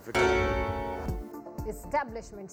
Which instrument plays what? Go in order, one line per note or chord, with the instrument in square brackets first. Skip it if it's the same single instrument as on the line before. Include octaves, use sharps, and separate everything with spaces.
[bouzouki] A3 C#4 A#4 [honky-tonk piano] F#4 A4